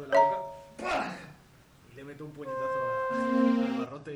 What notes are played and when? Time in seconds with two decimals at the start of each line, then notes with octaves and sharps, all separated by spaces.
0.12 C#5 E5 A#5
2.47 C5
3.08 A#3 C4